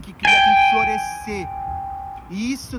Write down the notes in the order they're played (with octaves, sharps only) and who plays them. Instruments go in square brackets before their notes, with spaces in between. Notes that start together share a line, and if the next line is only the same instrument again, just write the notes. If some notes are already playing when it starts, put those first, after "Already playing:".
[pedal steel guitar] G5 G#5